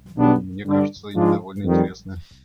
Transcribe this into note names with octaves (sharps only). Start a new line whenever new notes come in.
B1 B2 G3 B3 D4
G2 D3 G3 D4
G#2 F3 G#3 D4 F4
F2 D#3 G3